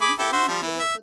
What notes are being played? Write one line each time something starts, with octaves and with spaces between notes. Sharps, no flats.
G#4 B5 D6
E4 G4 A4
F#4 C5 E5
F3 G3
E3
E5